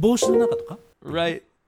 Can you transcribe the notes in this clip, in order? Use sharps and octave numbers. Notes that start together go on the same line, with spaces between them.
C5
F#4
A#4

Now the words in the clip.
帽子の中とか Right.